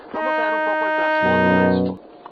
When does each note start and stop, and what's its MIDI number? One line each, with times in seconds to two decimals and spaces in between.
0.16 1.79 63
1.22 1.88 42
1.22 1.88 47